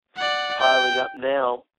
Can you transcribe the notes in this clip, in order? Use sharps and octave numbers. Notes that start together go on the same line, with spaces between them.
D5 F#5
G5